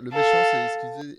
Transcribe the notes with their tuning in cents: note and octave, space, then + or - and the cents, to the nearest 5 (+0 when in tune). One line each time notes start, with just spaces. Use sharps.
A4 +5 F5 +0